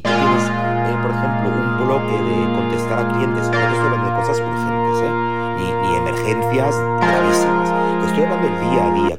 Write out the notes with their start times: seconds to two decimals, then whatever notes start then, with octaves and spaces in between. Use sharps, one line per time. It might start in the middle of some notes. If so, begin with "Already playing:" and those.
0.05 A#2 G#3 F4
3.53 A#2 A#3 F4 A#4
7.01 F3 G#3 F4 A#4